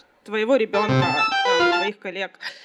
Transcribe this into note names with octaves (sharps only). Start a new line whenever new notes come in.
A4
C3
A5
E6
G5
B4
F4
A5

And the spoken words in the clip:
твоего ребенка, там, твоих коллег.